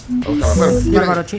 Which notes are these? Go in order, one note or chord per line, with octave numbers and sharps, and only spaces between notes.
B3
D4
D#2 D#5
F#3 B4
G#1 B3
E4